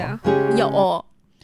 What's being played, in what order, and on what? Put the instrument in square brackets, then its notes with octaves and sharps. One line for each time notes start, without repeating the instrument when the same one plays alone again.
[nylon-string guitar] C#3 G#3 C#4 G#4 C#5 [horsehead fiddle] G4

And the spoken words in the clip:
啊，有，